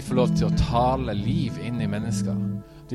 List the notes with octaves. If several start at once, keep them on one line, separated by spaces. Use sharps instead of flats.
E3 G#3
C2 F#3 A#3
A1 A#2 G3 D4
B3
D#3 F3 A#3 B3
A2 G3 A3 B3